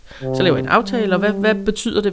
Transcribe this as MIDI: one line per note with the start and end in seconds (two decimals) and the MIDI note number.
0.21 0.65 48
0.81 1.65 55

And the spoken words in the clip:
så laver I en aftale, og hvad, hvad betyder det?